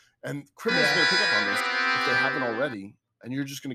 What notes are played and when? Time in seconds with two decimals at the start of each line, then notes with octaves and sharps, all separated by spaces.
0.68 C#4 E4 F4 G4 A#4 B4
1.45 B3 C4 G4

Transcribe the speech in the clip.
And criminals Yeah. are going to pick up on this if they haven't already, and you're just going